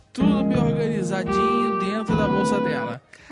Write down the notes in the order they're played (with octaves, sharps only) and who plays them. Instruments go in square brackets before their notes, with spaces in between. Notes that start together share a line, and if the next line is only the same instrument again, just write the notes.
[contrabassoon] A#2 [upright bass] F3 C#4 [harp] G#3
[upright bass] D#3
[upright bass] G3 [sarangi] G4
[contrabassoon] D1 [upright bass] D#3 B3 [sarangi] B4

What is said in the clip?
Tudo bem organizadinho dentro da bolsa dela.